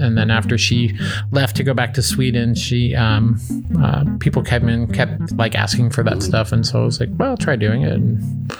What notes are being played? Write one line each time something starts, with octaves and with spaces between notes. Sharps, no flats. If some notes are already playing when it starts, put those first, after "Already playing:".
Already playing: G2
E3 G#3
G2 G#3
G3 A#3
G#2 E3 G#3
D#3 G3
G#2
C#3 E3 G#3
E2
G#3 B3
B2
E2
C#4
B2 G#3 B3
A#3 C#4
E2
A#3
G#3 B3
B2 G#3 B3
G3
E3 G#3
E2
D#3 G3
G#2 G3
E3
D#3
E3
G#2 G#3 B3
C#3 G#3 B3
E3 G#3
E2
D#3 G3
B2 D#3
D#3
E2
G3
E3
G#2 E3 G#3
G3 A#3
G#2
G3 A#3
C#3